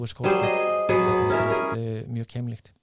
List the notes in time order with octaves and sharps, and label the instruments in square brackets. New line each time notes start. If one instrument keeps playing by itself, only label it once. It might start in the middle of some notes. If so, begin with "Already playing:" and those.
[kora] F#3 G3 G#4 C5
G#4 D#5
F#3 B3 G#4
B3
C#4 E4 A#4
G#4 A#4